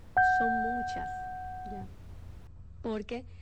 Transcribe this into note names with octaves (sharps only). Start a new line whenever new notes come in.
F#5 G6